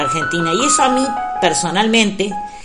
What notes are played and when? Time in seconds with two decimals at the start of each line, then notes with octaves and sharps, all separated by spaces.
0.01 E6
0.22 F#6
0.40 E6
0.60 D#6
0.79 G#5
0.92 G#5
1.04 G#5
1.17 F#5
1.36 G#5
2.31 G#5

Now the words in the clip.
Argentina. Y eso a mí personalmente